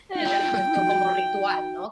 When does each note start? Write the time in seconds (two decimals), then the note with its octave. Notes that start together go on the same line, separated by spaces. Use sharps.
0.15 D#4 F4 G5
0.77 F3 D#4 F#4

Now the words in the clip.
Y ahora es como ritual, ¿no?